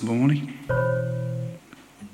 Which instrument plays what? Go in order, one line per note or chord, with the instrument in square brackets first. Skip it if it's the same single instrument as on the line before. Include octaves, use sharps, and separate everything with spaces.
[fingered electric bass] B2 E3 [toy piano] C5 C#5 B5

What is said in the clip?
morning.